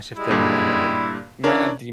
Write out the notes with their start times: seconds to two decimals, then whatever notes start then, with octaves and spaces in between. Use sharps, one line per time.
0.15 G3 G#3 E4
0.29 G2 A#2 D3
1.44 E3 C#4 D4 A#4